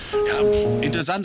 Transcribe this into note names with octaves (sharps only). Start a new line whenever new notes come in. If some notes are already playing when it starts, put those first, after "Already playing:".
G#4
G#3
A#2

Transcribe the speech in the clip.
Ja, interessant.